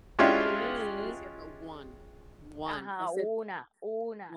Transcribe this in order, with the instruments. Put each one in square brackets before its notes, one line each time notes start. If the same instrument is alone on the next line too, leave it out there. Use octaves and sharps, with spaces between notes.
[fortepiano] G#3 C#4 D4 E4 F4 G4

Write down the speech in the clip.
Y él Sí, diciendo one, one, ajá, una, una.